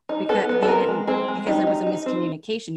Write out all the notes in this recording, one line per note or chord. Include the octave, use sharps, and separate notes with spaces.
D#4
B3 A4
B3
A4
C4 A#4
G#3
C4 G#4
G#3
D#4 G4
D#4
D#4
C4